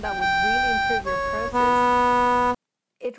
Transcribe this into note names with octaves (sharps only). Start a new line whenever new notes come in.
G5
G5
C#5
B3